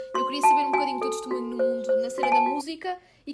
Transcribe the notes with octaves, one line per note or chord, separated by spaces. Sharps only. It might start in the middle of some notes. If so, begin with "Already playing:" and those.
Already playing: C5
F#4 C6
F#4 A5
F#4 G#5
A4
F#4
C5
C5
F#4
G#5
A5
F#4